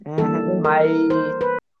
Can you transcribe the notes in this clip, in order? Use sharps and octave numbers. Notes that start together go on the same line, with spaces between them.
E3 G3 A#3 D4 A4
A#4
C5
B4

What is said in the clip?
Uhum. Mas,